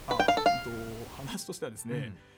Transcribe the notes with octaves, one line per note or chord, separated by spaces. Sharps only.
B4
G5
F5
A4
F5